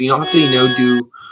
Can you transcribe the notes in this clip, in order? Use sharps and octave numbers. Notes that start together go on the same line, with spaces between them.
F#4 G#6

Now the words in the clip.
You don't have to, you know, do